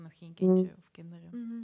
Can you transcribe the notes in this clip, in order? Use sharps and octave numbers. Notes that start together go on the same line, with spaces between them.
F#3